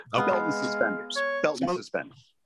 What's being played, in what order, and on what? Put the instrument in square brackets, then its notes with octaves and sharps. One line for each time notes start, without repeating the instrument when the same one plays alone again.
[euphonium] G#3 [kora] B3 [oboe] F5
[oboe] C#5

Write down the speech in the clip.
Okay. Belt and suspenders. Belt and suspenders.